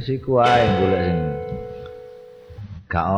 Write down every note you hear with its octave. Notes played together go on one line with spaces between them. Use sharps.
A4 B4 C5 F#5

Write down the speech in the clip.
siku ae golek sing gak